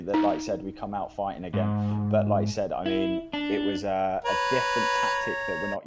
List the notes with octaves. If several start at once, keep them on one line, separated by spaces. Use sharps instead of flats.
D#4
G#2
E4
D4
B4 C#5 A#5